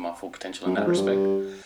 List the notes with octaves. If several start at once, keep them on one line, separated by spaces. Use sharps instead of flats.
F#2
G#2
F3
G2